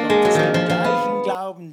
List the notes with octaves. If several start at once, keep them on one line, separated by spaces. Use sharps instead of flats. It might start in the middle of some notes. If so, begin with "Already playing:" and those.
Already playing: A#3 D4
G#3
F#3
D#3 F3
F3
F3
B3